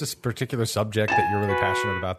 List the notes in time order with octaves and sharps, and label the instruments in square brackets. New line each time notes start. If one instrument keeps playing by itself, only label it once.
[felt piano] G#5 A6 E7
[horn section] F#4 B4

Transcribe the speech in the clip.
this particular subject that you're really passionate about